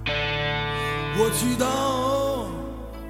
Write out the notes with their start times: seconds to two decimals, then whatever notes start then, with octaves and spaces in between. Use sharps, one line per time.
0.07 D3 D4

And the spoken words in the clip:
我祈祷